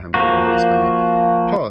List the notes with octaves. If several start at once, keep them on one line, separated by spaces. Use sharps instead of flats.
F3 A#3 F#4